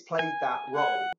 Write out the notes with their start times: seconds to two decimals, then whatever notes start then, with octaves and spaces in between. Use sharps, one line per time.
0.19 G#5
0.76 F#5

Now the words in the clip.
played that role,